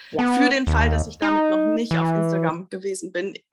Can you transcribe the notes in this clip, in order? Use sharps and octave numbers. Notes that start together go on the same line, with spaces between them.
B3
D#2
D#4
E3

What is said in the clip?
Ja. Für den Fall, dass ich damit noch nicht auf Instagram gewesen bin.